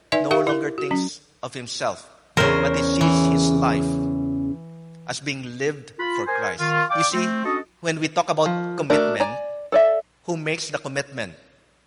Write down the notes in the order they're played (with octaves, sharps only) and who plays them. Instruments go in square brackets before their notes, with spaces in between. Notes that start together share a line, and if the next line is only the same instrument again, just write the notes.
[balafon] D#4 B4 D5 E5 G#5
G4 A#4 E5 F5 G5 C#6
E4 A#4
F#4
F#3 C#4
[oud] E2 C#3 [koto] A#4 C5
[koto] E3
[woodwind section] F4 B5
A#4 C5 G#5
D#3 F4
D5 F5 G5 D6
A3 C4
C#4 D4 F#4 A4 D#5
[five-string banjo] F3
A3 D4 F#4 A#4
D5 G#5 A#5
A4 D5 E5